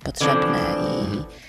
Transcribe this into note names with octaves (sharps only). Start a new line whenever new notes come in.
D3 E3 F3 C4 D4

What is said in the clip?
potrzebne i, mhm.